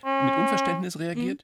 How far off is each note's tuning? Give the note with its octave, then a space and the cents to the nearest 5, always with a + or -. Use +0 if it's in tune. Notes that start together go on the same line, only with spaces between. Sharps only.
C#4 -35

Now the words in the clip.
mit Unverständnis reagiert.